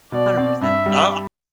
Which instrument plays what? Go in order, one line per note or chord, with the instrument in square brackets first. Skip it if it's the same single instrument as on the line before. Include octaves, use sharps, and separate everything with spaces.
[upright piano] B2 [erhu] D5
[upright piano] C4
[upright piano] G2 [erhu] E5
[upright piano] G3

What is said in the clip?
100%. I'll,